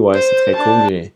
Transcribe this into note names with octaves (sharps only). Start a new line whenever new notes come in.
C5
D4 A5